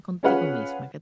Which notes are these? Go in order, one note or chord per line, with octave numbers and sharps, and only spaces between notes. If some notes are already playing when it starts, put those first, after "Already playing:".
C#4 F4 G#4 B4 F5 F#5